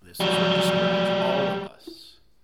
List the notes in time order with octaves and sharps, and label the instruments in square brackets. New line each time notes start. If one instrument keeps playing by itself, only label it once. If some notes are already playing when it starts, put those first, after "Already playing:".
[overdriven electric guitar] F#3 G3